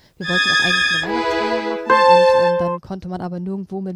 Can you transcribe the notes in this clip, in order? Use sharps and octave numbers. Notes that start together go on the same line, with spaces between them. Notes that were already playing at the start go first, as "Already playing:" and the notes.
D#6 G#6 A6
E4 G#4 B4
C5 A5